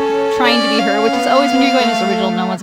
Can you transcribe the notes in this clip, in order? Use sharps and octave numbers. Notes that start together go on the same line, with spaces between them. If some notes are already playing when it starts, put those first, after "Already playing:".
Already playing: C#4 A4
C#4 D5
F5
B3
A3